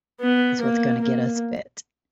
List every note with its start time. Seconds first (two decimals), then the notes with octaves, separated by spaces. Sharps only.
0.21 B3
0.61 A#3
1.02 A#3